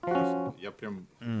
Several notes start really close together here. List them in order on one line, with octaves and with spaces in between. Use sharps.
F4 F3 F#4 C#4